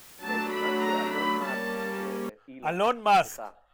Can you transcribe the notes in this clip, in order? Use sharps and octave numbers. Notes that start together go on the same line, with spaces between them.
F#3 A3 D4 A5
B5
A#5
B5
G3 A#3 C#4 A5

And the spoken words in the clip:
אה, בזמן שאלון מאסק, אה, אלון מאסק,